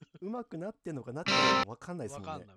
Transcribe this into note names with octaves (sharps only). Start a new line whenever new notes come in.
G3 C4 A#4